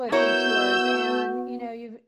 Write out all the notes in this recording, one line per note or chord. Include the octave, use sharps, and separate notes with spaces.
B3 E4 F#4 A#4 C#5 E6 G6